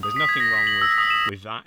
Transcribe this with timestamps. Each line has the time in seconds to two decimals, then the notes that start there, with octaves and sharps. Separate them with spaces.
0.03 D#6
0.16 B6
0.29 G#6
0.40 A#6
0.54 B6
0.67 F#7
0.82 E6
0.98 D#6
1.10 E7